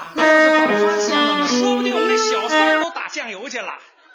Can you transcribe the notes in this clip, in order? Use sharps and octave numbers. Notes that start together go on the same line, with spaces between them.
D#4
G#3
D4
B3
A4
D#4